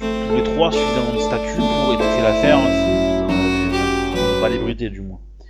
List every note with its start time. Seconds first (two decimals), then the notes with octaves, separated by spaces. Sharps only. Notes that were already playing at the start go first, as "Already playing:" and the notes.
Already playing: A3 C4 A4
0.30 A4
0.72 D4 A4
1.15 D4 A4
1.58 A3 D4
2.00 E4 C5
2.43 F#2
2.86 F#3
3.29 F#2 F#4
3.71 F#4 G4
4.14 F#3 B4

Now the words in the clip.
tous les trois suffisamment de statut pour étouffer l'affaire hein, si vous en avez, enfin, ou ne pas l'ébruiter du moins.